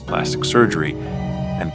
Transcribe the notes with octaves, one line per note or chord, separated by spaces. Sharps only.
C#3 F3 A#3 D#4 F#4
B2 G#3 D#4 G#4
D#2 C#3 F#3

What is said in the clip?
plastic surgery and